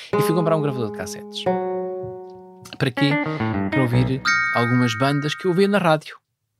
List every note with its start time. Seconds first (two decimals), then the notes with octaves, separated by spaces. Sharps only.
0.13 G#3
1.46 F#3
2.97 C#4
3.11 D4
3.26 D#3
3.40 A2
3.54 G2
3.73 D#4
3.93 B1
4.25 D#6 F6 G6 A#6 C#7